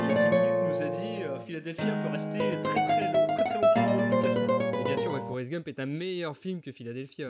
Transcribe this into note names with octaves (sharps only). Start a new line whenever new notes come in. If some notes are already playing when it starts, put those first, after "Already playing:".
Already playing: A#2 F3 A3
C#5
D5
C#5
D#3 G#3 B3
B4
B4
C5
F#5
F5
F5
E5
F5
E5
F#5
F5
E5
A#2 G3 A#3 F5
D#5
D5
C5
C5
B4
C5
C#5
B4
B4
A#4
B4